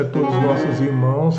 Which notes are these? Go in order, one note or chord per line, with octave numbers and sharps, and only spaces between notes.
C3
C#4
F#3
C4
D#3